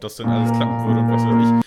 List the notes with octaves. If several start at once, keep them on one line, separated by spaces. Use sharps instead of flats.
A#2
A#4
A#2
A#2
A#4
A#3